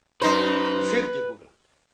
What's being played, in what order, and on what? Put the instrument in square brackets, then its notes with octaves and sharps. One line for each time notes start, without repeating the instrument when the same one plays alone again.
[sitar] F#2 D#4 C5 [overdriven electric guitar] B4